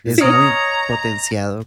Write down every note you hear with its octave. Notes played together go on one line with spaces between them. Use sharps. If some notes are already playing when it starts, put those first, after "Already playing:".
C#5 D#5 A#5 D#6 F6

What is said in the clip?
es muy potenciado